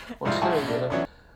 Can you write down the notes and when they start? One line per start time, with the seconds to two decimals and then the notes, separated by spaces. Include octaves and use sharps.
0.25 F2 G#2 G3 E4 F4
0.42 B1 G#3 E4 G#5 A5 C#6
0.56 G#1 C#4
0.68 A3 D4
0.90 E3 F#3 B3 C#4 D4 E4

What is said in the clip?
我真的觉得，